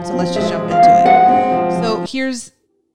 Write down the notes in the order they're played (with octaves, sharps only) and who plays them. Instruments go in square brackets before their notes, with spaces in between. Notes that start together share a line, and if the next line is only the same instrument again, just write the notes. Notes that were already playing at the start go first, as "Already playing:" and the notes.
Already playing: [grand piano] F3
C4
[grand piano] G#3 [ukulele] E5
[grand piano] F3
[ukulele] F5
[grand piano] C4
[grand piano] G#3 [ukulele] F#5
[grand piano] C4
F3
F3